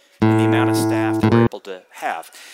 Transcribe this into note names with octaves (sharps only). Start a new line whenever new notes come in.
A2
A2
A#2